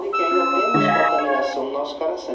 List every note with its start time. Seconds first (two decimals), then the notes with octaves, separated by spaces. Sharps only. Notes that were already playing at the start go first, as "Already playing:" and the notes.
0.13 E6
0.31 C#4 F4
0.74 D3 G#3 C#5 D#5 E5
0.88 F5 G#5
1.18 C#5